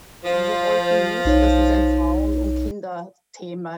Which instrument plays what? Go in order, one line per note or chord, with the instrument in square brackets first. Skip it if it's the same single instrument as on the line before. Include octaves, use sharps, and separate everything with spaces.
[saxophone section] F3
[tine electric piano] B1 D#4 C#5